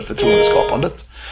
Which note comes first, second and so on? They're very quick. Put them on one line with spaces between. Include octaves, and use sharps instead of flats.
G#4 D#5 A#4 F5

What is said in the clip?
förtroendeskapandet.